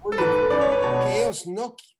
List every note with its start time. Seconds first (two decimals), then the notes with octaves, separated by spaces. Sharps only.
0.12 A4
0.18 G#2 E3 B4
0.50 C#2 D5
0.61 C#5
0.72 B4
0.82 B2 C#5